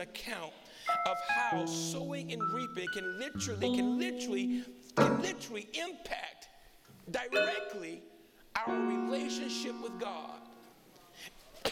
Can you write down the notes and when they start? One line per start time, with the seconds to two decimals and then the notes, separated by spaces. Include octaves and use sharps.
0.86 F5 E6 C7
1.29 G#5
1.52 E3
2.40 E6
2.87 F#6
3.35 G2
3.63 B3
4.98 D3 A#3 C#4 A4
7.32 G4 G#4 B4 D#5 F#6
8.67 A#3 F4 F#4 F#5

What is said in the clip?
account of how sowing and reaping can literally, can literally, can literally impact directly our relationship with God.